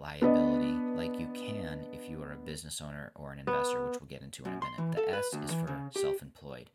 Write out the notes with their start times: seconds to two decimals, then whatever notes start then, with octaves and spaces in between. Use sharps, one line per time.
0.22 B3 D4 B4 D#5
3.47 B3
4.45 F#2
4.62 C6
4.78 E3
4.97 A4
5.13 B4
5.32 D2
5.50 E3
5.67 C#3
5.96 G4